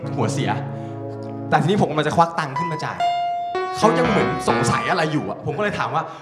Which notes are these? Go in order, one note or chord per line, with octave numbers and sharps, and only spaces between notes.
A2 C#3
B5
F5
F#4
E3
C2
F#4
A#2
D6